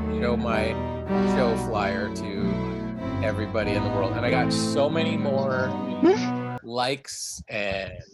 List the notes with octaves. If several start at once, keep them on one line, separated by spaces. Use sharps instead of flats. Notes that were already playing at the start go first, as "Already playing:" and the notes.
Already playing: D#2 D#3 F#3 A3
E2 B2 G3 D#4
B1 B2 G3 D#4 F#4
F#2 F#3 A3 E4
B1 B2 F#3 A3 E4
G1 F#2 F#3 C4 E4
A1 G2 E3 B3 D#4
A2 E3 A3 C4
A2 G3 C4
G2 F#3 B3 D#4
B2 F#3 B3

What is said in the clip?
show my show flyer to everybody in the world, and I got so many more likes and